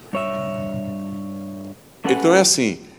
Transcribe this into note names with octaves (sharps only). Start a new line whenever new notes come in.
G2 C#5 E5
A3 C#4 A4 B4 F#5 G#5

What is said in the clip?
Então é assim,